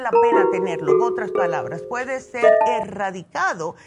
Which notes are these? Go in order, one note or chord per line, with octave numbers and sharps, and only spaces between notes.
A#4 A#5
E4 F#4 G4 B4
F#4 G#4 A4
G#4 C5
A4 D#5 E5
A5